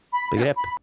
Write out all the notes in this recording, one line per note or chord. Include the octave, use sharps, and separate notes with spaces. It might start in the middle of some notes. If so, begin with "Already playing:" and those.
B5
B5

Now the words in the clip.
begrep.